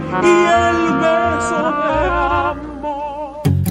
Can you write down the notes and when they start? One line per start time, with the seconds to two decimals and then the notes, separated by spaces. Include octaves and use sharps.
0.12 F#3
0.22 G#3
0.52 A#3
1.63 B3
1.69 D4
1.89 D#4
2.03 F#4
2.09 F4
2.29 F4
2.43 F4